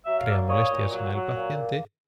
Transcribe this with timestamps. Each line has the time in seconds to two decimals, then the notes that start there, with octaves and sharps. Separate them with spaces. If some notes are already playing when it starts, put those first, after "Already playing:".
0.06 F#3 E5
0.18 F5
0.28 A#3 D5 E5
0.49 A#2 C#5 D#5
0.71 A#2
0.92 F#3
1.13 F#3
1.34 A#2
1.56 A#3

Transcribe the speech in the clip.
crea molestias en el paciente